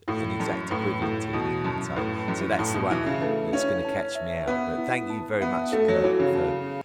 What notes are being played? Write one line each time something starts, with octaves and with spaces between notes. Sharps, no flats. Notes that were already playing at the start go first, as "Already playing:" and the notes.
A2 E4
F#2 A5
A2 B4
A2 E4
B2 E4
F#2 A5
A2 B4
F#2 E4
A2 A5
B2
E3 E5
C#3
A3 B4
C#4 E4
A5
E5
B3 B4
E4
A5
B3 E5
A3 A4
F#3
E3 F#4
C#3
A5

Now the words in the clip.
an exact equivalent to in England. So, so that's the one that, that's going to catch me out. But thank you very much, Kurt, for